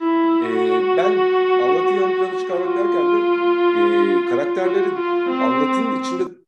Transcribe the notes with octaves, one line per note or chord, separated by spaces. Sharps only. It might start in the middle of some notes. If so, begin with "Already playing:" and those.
Already playing: E4
F#4
F4
F#4
F4
C4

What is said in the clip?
E, ben anlatıyı ön plana çıkarmak derken de e, karakterleri anlatının içinde